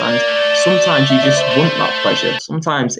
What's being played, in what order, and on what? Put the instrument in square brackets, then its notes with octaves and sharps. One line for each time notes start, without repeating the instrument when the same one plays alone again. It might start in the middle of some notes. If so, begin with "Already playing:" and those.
Already playing: [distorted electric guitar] A#3
[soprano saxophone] D5
[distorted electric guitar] A3
[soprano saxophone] E5
D5
C5
[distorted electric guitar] A3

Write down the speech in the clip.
And sometimes you just want that pleasure. Sometimes